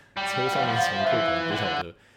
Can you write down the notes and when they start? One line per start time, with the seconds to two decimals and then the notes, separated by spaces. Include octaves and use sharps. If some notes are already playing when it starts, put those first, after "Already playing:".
0.17 G3 G5
0.47 F#5
0.52 E3 F5
0.62 F3 F#5
0.77 F5
1.00 E5
1.06 E3 F5
1.51 D3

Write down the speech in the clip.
车上的乘客可能不晓得